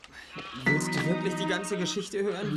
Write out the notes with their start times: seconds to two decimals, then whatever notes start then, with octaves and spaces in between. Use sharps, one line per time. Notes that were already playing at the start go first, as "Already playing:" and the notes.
0.66 E3 F#3 B3 D#4 B6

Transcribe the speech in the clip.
Willst du wirklich die ganze Geschichte hören?